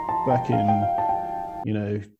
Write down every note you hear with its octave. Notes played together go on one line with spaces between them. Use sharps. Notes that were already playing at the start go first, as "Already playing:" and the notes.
Already playing: A#5 C6
A5
G5
F5
G5
F5
A5
G5